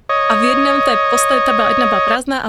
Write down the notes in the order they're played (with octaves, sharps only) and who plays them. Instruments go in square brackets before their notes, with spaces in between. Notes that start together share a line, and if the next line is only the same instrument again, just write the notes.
[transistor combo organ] C#5 D#5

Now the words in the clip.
a v jednom té poslední, ta byla, jedna byla prázdná a